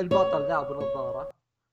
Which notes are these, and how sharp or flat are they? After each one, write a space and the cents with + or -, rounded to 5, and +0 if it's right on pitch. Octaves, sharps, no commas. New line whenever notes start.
C#5 +15
C#5 -5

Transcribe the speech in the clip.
البطل ذا أبو نظارة